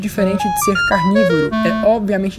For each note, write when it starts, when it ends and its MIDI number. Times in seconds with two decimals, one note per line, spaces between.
0.17 0.37 54
0.39 0.61 80
0.61 0.70 86
0.75 0.88 89
0.91 1.09 83
1.15 1.26 73
1.29 1.46 70
1.52 1.83 57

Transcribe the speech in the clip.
diferente de ser carnívoro, é obviamente